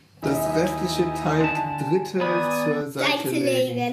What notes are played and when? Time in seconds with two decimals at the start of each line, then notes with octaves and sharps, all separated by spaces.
0.23 D#2 D#4 E4 G#5
1.40 D3 A5
2.21 D#3 B3 D5 G#5 D#6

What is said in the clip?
Das restliche Teigdrittel zur Seite legen.